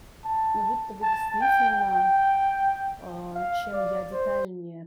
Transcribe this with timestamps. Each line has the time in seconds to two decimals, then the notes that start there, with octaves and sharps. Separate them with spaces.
0.25 A5
1.02 A5
1.41 G5
1.80 G5
3.35 F5
3.73 D5
4.13 C5